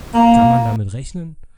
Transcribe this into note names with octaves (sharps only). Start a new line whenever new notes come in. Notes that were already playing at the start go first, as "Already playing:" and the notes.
A#3